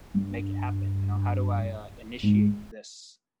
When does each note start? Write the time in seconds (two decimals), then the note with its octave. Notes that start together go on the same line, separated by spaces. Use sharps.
0.14 G2
2.23 G#2